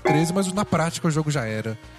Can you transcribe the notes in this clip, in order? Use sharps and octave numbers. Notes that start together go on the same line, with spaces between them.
F#4 D#5 G5 G#5